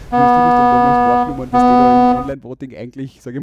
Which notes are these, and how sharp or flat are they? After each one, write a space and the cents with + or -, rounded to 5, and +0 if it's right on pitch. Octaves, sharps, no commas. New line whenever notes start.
B3 -20
B3 +5